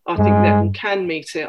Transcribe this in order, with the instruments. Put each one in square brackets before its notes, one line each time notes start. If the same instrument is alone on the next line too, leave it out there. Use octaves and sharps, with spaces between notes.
[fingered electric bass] G2 [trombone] G#3